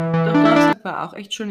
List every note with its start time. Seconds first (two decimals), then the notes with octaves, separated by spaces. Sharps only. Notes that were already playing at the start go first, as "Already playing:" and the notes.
Already playing: E3
0.14 E3
0.34 D4
0.45 E4
0.56 D4